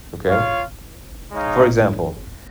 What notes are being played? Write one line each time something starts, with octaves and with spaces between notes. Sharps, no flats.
F4 C#5 F5
G#3 D#4 C#5 F5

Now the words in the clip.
Okay? For example,